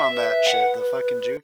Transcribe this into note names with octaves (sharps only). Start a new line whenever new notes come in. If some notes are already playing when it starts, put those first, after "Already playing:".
Already playing: E5
B4
F#5